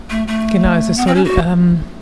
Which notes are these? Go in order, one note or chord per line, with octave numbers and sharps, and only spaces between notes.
A3
A3
B3
C4
C#4
F#4